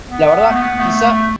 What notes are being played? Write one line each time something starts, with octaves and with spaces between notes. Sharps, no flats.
B3
A3
B3
A3
A3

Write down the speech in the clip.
La verdad, quizá,